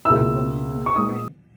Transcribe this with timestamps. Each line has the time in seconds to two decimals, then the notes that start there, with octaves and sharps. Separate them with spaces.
0.05 C#2 B2 A#3 E4 E6
0.86 C#6
0.96 A#2 G#3 D#4 D#6